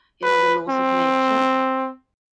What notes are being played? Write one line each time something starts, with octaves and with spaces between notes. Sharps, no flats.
B4
C4